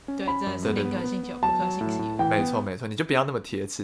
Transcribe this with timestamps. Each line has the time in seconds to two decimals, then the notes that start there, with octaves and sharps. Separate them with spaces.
0.08 C#4
0.28 C#4 B5
0.47 F#2
0.66 B3
0.85 B3
1.04 B3
1.23 B3
1.43 F#3 A5
1.61 F#3
1.81 A2
1.99 A2
2.19 E3 G5
2.38 B3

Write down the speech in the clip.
对，真的是宁可信其有，不可信其无。没错，没错，你就不要那么铁齿。